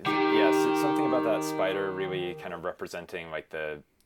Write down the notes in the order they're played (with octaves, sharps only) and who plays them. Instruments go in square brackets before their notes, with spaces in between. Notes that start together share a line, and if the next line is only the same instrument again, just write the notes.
[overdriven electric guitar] D#3 [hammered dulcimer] G4